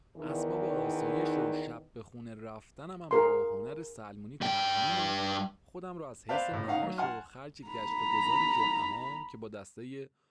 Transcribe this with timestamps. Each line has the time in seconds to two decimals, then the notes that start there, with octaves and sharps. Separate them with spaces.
0.16 E2 D#3
3.11 G#4 A#4 C6
4.41 G2 G5
6.29 B4 C5 D5 E5 F5 A5
6.51 A1 A2
6.67 C#4 D#4 F5 F#5
6.83 F#3
6.98 F#5 G#5 A5 C6 F6
7.68 A#5 B5